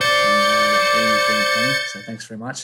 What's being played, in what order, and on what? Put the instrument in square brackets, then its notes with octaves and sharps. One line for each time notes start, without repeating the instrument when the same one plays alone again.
[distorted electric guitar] C5 [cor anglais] D5 [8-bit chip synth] G6 A6 C#7